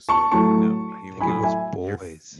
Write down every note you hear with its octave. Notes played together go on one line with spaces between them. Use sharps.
A5 C#6
A2 F#3 A3 A5 C#6
A2 F#3 A3 G#5 B5
E5 G#5